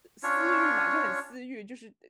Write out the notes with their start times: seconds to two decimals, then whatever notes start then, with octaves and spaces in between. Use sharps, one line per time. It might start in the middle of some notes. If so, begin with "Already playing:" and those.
0.23 C#4 D4 F4 C#5